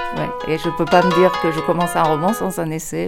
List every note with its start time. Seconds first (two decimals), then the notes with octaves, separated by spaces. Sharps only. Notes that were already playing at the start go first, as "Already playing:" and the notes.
Already playing: F4 B4
0.17 B3
0.40 G#4
0.64 B3
0.87 F4 A#4
1.02 B4
1.11 B3 C#5
1.34 G#4
1.58 B3
1.81 F4
2.04 B3
2.28 G#4